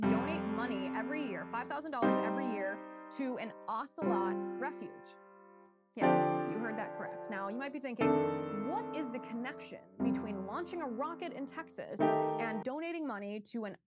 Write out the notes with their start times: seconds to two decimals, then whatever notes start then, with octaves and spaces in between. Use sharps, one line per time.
0.02 F2 C3 G3
2.02 G3 C4 D#4 G4 C5
4.02 G3 C4 F4
6.01 D3 F3 C4 G4 D5
8.00 F2 D#3 A3 D4 A4
10.00 F2 C3 G3
11.99 D#3 A3 D#4 G4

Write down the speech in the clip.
donate money every year $5,000 every year to an ocelot refuge. Yes you heard that correct. Now you might be thinking what is the connection between launching a rocket in Texas and donating money to an